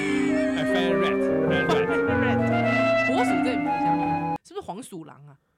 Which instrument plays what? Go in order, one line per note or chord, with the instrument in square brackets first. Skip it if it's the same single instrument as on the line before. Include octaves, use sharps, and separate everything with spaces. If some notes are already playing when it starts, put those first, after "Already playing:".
Already playing: [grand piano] D3 G3
C4
[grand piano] C4 [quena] D#5
[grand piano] C4
[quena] D#5
[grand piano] G3
[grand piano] G3 [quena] D5
[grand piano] C4
[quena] C#5
[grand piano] D#3
[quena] B4
[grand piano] F3 [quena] C5
[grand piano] F3 [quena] A4
[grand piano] C#4 [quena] A#4
[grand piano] A#2 [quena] B4
[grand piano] A#2
[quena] E5
[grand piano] D#4 [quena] F5
[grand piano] C4 [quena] E5
[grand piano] C4
C4
[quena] F#5
[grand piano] D4 [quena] F5
[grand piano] D4
[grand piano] D4 [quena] G#5
[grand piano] E3 [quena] G#5
[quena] G5
[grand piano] E3 [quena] G#5